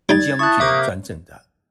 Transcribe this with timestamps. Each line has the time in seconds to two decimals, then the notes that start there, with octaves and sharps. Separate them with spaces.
0.09 G3 D#4 D5 G#6 A6
0.39 E4 A5 C#6 D#6 F#6
0.60 C3 A#3 E5 D6 G6